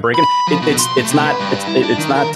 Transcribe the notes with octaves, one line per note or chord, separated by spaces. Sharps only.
B5
F3
B2
C6
A3
C3
B4
G2
E4
D4
D#3
A#4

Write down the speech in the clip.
breaking. It, it's it's not it's it's not